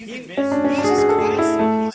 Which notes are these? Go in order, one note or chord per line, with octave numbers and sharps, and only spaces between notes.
C#4
D4
C#4
D4
G#4
F#4
G#4
A4
G#4
E4
A3